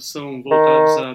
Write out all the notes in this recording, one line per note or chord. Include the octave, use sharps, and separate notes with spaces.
D#3